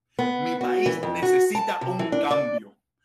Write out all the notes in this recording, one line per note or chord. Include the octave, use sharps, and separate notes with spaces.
B3
F#4
E3
F2
F#4
A5
C3
E3
D4
D5